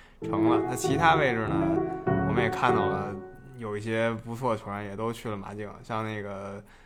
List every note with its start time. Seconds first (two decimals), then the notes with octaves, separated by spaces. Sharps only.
0.22 G#2 E3 A4
0.37 E4
0.47 G#4
0.53 F#4
0.83 D2 C#3 E3 F#4
1.14 F#4
1.45 C#2 C#3 E3
1.61 E4
1.76 F#4
2.06 D2 C#3 F#3 F#4
2.37 F#4
2.68 F#2 D3 F#3 F#4